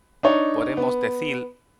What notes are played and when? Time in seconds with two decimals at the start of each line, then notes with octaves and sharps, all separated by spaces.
0.23 D4 D#4 C#5
0.77 B3